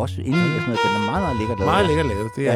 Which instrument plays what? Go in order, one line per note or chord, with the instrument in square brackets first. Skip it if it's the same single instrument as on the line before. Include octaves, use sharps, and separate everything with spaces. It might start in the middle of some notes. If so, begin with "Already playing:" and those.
Already playing: [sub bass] F#2
[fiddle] F4
A#4
[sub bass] E2 [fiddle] B4
[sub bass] E2
F#2
G2
[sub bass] F2 [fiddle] B4
[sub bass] F2
F2
E2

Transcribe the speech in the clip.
også inde i, Ja, ja. og sådan noget. Den er meget, meget lækkert lavet. Meget ja. lækkert lavet. Det Ja.